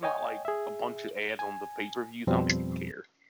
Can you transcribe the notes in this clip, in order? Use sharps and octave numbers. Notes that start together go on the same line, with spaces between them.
C#5 D#5 G5 G#5
G#4 E5
G#5
F2 B2 F3 G3 C4